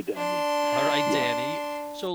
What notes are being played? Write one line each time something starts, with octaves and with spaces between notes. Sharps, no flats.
D4 C6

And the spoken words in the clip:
Danny. All right, yeah. Danny. So